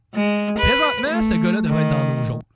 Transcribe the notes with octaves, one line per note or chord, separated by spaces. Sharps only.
G#3
B4
A3
D#3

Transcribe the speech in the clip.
présentement, ce gars-là devrait être dans nos jours.